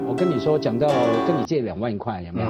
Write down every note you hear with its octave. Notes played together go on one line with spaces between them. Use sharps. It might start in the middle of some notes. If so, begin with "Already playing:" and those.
Already playing: E2 C#3 G3 D4 F#5
E5
A2 F#3 C#4 E4 D5
F#4
G4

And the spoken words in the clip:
我跟你说讲到跟你借两万块，有没有？